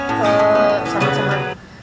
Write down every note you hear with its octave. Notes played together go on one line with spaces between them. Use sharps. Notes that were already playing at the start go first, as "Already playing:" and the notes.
Already playing: B3 C#4 C#5
A2
A2
A2
B3
A2
E3
C#3 B3 B4
F#3
F#3